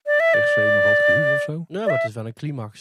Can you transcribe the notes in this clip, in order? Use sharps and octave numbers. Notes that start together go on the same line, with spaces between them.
D5
E5
D5
D5
E5